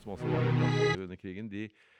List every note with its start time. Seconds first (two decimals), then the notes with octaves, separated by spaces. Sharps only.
0.14 B2 D#3
0.54 G#4 B6